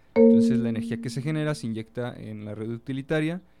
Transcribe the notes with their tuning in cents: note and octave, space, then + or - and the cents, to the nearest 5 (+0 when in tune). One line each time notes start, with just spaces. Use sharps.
A#3 -15 A#4 -40 C#5 -45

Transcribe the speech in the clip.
Entonces la energía que se genera se inyecta en la red utilitaria